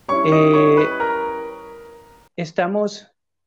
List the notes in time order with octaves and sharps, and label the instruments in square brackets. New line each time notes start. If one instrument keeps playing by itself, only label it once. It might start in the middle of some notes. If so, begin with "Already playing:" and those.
[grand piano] G3 C#4 E4 C#5 C#6
D#5 D#6
C#5 C#6
B4 B5
A#4 A#5